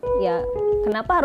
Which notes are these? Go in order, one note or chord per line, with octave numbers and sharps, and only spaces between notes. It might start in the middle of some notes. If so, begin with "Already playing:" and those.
B4
G#4